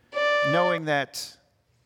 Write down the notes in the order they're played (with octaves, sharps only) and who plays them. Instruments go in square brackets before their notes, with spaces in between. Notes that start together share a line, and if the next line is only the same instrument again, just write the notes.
[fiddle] D5